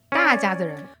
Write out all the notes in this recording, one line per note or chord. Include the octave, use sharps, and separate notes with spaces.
C#4 D5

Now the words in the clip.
大家子人。